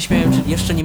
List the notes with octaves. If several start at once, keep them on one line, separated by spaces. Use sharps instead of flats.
D1 G3 A3 B3
C3 F#3 G3 C4
A#1 F#2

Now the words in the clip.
śmiałem, czyli jeszcze nie